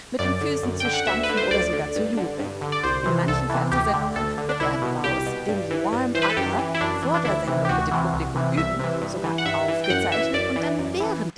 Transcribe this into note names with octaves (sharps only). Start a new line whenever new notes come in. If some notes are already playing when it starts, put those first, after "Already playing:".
F#2 D5
D3
F#2
D3 G5
F#5
D2 E5
B4
D3
C5
D2 D5
D3
G2
D3
G2
D3
D5
C2 C5
C3 E3
C2 A4
C3 E3
D2 G4
D3
D2 A4
D3
D4
C2 E4
B2
C2 G4
B2
G2
E3
G2
E3 C5
B4
A4
F#2 G4
E3
E4
F#2 D4
E3
D4
D2 E4
C3 E3
G4
D2 F#4
C3 E3
C2
C3 E3
C2 E5
C3 E3
G2
E3
F#5
G2 E5
E3
G5
F#2 F#5
E3 E5
F#2 D5
E3
F#2
E3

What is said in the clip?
mit den Füßen zu stampfen oder sogar zu jubeln. In manchen Fernsehsendungen wird der Applaus, den die Warm-Upper vor der Sendung mit dem Publikum üben, sogar aufgezeichnet und dann während